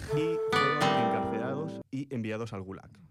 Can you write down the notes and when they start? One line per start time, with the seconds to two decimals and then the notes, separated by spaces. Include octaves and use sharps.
0.08 A4
0.52 B3 D5
0.81 A2 G3 C4 A#4